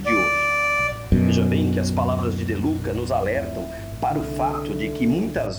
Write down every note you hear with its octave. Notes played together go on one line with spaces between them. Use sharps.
D5
F#2 B2
D3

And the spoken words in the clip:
de hoje. Veja bem que as palavras de De Luca nos alertam para o fato de que muitas